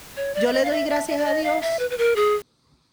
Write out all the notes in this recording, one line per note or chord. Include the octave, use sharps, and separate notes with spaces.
C#5
D5
E5
D#5
F5
E5
E5
E5
D5
D#5
F5
E5
B4
B4
A#4
G#4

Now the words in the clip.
Yo le doy gracias a Dios